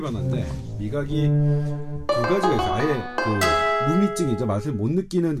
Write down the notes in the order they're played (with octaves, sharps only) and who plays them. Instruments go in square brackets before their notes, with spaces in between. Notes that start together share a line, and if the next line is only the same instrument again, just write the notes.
[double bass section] C3
A1
D3
[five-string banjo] D5
C5
G#4
F#4
B3
C5
[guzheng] G#4 E5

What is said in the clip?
변한데 미각이 두 가지가 있어요. 아예 그 무미증이죠. 맛을 못 느끼는